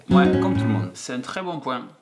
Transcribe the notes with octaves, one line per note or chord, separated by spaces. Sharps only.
F#3 C4
D#4
A2 C#4
A2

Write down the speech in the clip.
Ouais, comme tout le monde. c'est un très bon point.